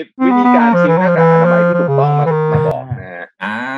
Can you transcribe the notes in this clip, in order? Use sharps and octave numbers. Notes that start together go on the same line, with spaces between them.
C4
B3
B3
A#3
F3
E3
F#3
F3
E3
F3
F3
C#3
D3
E3
D#3